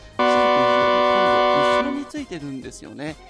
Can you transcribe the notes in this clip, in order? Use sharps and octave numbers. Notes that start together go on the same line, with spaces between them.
B3 F#4 D5 C6